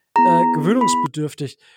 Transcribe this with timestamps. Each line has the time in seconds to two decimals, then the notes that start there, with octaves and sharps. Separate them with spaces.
0.16 B3 E4 G#4 A#5
0.81 B5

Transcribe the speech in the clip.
äh, gewöhnungsbedürftig.